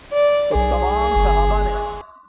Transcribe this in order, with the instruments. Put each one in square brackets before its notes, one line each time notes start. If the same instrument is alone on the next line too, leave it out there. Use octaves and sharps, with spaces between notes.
[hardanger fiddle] D5
[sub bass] B1 [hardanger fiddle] G#4
[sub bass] G1